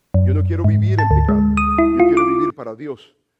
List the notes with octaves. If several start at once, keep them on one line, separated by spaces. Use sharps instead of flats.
F#2
G#2
A5
D2
G#3
D#6
E4
F4
D6